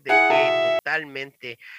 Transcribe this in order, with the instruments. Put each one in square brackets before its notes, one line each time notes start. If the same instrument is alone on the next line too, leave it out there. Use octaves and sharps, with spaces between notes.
[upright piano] E4 G#4 [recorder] F#5
[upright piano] F#4 A4 [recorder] E5